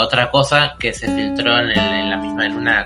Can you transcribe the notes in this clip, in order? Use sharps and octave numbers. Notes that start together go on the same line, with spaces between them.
C#4
G#3 D4 E5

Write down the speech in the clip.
otra cosa que se filtró en, el- en la misma, en una,